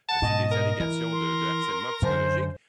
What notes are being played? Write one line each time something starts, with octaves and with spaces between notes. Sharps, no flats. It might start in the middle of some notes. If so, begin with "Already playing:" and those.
F#5 A5
G#2 B2 D#5
A#4
E3 A#4
C6
F#2 D3 C5